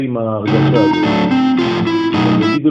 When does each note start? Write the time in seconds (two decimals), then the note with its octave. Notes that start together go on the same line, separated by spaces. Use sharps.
0.48 C#3 F#3 A3 D#4
0.76 D#4
0.93 D#4
1.03 A2 F#3 A3 D4
1.31 C4
1.58 A2 F3 A3 F4
1.87 E4
2.14 B2 F#3 A3 D#4
2.43 E4